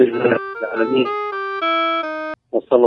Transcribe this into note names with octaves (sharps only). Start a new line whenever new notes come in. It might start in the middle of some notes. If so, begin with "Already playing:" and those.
A4
G4
A#4
A4
G#4
G4
E4
D#4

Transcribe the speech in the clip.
لله رب العالمين وصلى